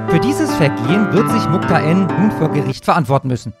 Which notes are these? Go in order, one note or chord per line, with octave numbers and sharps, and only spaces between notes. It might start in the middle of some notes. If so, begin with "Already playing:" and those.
Already playing: A2 G3
G4
G3 D4
E3
F3 G3
D3
A2 E3
C3
D3 G4
C3 D4
G3